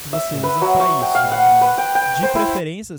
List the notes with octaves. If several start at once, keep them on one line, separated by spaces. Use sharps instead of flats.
E5
B4
F#3
C#6
G5
F5
F#5
B4
G5
G5
C5
E4